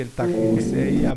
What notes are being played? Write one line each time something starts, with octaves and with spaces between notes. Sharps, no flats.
F3
A2
F#1
C2
G1
A#1